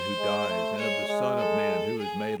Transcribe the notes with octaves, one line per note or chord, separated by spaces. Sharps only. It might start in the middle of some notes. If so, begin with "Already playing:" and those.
Already playing: C5
G#3
A3
G#3 C#5
G#3
A4
G#4